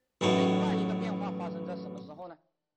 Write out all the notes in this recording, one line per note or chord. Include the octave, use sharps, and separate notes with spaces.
A1 F#2 A2 D#4